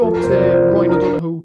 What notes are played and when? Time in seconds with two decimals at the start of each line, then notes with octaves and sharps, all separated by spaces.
0.02 F3 A4
0.13 A#4
0.24 C3 C5
0.35 D5
0.45 F3 C5
0.67 E4
0.89 D4 A#4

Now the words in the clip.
up to Ryan O'Donoghue